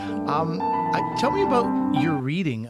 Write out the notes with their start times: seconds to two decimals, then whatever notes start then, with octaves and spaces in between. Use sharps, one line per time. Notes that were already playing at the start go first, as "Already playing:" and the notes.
Already playing: G2 G5
0.09 A3
0.25 F#2
0.43 B3
0.60 F#2 A5
0.73 E3 B5
0.86 A5
0.94 B1 B5
1.11 B2 A5
1.25 D2 B5
1.38 A5
1.45 G3
1.63 C4
1.80 G2
1.96 G5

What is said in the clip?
Um, I, tell me about your reading.